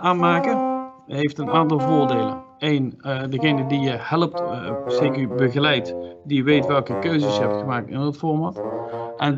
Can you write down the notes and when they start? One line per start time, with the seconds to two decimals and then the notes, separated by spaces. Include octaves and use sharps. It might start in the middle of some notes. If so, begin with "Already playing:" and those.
0.19 C4
0.31 C#4
0.43 C4
1.41 A#3
1.47 B3
1.79 C4
3.38 A#3
3.49 A3
3.58 A#3
3.70 A#3
4.34 F3
4.66 C#3
4.86 B2
4.98 C3
5.30 B2
5.62 F2
5.77 F2
6.51 F2
6.58 F#2
6.89 G2
7.22 G#2
8.56 G#2
8.63 A2
8.71 A#2
8.92 A#2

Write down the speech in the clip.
aanmaken heeft een aantal voordelen één, uh, degene die je helpt, uh, zeker begeleidt, die weet welke keuzes je hebt gemaakt in het format. En